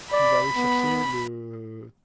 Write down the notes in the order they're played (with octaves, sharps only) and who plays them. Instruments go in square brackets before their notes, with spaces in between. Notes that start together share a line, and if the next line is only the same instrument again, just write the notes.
[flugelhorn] D5 [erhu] B5
[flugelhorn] B3